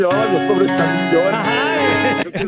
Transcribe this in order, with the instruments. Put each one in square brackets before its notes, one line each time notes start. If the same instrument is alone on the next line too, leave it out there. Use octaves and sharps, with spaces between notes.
[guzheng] C#3 [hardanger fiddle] F#4
[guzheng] F#3
[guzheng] E3 [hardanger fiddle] G#4
[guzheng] C#3 [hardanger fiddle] A4
[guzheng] G#2 [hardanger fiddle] G#4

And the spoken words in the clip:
llamaban? Los pobres también lloran. Ajá. ¿no?